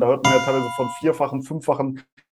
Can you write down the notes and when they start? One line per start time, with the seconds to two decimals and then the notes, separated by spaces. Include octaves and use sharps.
0.25 F5 B5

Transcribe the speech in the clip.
Da hört man ja teilweise von vierfachen, fünffachen